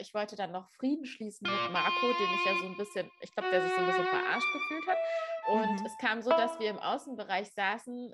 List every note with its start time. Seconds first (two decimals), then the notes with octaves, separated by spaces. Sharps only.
1.45 F4 D5
1.75 F4
3.42 F#4
4.33 D6
4.88 E5
5.44 A5
6.31 E4